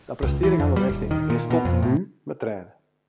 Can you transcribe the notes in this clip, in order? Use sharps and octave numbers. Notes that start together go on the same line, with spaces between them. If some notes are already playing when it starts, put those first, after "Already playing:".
C#2
E3
F2
G3
D#1
D#3
A#2
B2
F2
A2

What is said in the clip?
Dat presteren gaan we wegnemen. Jij stopt nu met trainen.